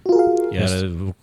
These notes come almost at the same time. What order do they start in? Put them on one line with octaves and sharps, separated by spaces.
F#4 F4 A#4 G#4 F5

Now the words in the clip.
Jer Jeste.